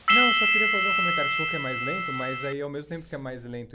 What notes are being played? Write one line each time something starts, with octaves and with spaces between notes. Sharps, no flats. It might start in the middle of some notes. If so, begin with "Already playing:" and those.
E6 B6 C7 E7 G7